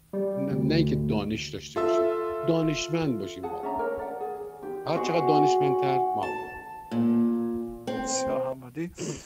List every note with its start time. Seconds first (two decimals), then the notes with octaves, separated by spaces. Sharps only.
0.13 G3
0.51 D2
1.76 F4 A4 E5 E6
3.43 G#4 F#5 A5
3.63 C#4 D4 E5 A#5
3.79 A#4 C#5
3.99 D5 F#5
4.20 G#4
4.63 G4
4.95 F#4 G#4 D#5
5.61 F#5
6.23 A5
6.91 A#2
7.87 C4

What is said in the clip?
نه, نه اینکه دانش داشته باشیم دانشمند باشیم واقعا. هر چقدر دانشمندتر موفق. بسیار حمادی